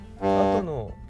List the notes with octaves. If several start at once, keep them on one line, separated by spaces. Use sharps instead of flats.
G2